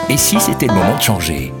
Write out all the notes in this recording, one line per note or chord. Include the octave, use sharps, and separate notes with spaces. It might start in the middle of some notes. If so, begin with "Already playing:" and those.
Already playing: E4
G3 A#3 D4
E4
G3 A#3 D4 F4